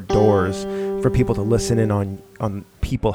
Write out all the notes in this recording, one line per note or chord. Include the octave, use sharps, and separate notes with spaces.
G3 G4